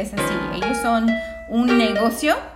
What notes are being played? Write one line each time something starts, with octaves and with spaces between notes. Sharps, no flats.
D#3 F3 C#4 B4
A#4 G#5
E5
G4 A#4 G5
D#5